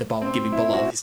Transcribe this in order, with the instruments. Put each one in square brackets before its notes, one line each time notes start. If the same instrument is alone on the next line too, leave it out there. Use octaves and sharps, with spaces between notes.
[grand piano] C4
E4
F#4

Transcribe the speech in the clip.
about giving Belal his